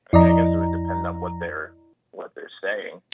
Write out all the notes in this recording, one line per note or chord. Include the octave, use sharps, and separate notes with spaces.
F2 E4 D5 D#5 A#5